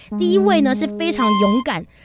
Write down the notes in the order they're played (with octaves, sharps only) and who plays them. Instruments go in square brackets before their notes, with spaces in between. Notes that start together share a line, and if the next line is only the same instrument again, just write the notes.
[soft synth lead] G#3
[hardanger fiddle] C6